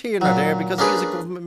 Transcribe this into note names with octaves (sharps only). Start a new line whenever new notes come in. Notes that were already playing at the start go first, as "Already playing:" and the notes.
A#2 F#3
A#3 C#4 D4 G#4 B4